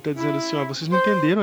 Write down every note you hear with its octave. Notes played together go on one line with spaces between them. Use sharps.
E4
C5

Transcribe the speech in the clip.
tá dizendo assim, ó, vocês não entenderam